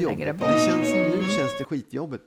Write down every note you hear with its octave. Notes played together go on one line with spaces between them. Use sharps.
B2 A#3 D#4 D#5
C#5
C#5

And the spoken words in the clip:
jobbigt. längre bort? Mm. Det känns, Nu känns det skitjobbigt.